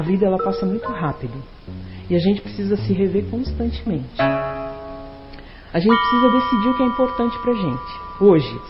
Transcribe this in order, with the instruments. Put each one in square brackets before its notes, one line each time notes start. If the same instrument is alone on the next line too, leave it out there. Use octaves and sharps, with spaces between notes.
[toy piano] F4
A#4 E6
C5 D#5 A#5 C6
[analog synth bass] F#2
G#2
A2
G2
F#2
D2
A#3
[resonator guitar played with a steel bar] C#3 E5
[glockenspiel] B5 D6 F6 A#6 C#7 G7